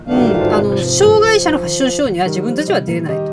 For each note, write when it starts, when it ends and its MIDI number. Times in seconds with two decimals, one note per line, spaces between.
0.07 0.60 38
0.07 0.60 43
0.07 0.60 51
0.07 0.60 57
0.07 0.60 62
0.07 0.60 77
0.67 1.99 53